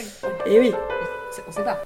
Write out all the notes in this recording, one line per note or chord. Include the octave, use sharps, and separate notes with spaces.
C5
D5
C5
A4
B4
D5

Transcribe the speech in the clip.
Et oui. On sait pas.